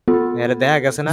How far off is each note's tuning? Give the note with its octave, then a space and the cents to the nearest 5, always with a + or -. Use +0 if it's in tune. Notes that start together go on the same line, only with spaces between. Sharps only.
B3 +0 F4 +25 A4 +0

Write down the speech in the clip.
হ্যাঁ দেখা গেছে না?